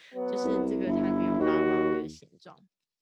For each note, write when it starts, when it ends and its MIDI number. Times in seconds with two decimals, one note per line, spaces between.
0.15 0.63 54
0.15 0.63 59
0.44 0.84 36
0.87 1.35 31
0.87 1.39 64
1.40 2.12 39
1.40 1.99 54
1.40 1.99 66